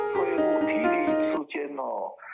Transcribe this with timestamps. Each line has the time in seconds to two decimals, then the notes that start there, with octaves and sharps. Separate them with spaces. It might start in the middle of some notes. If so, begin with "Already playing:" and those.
Already playing: G#4 A#4
0.15 G4
0.38 D#4
0.61 D#4
0.84 F4
1.07 D#4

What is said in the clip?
恢复体力之间哦。”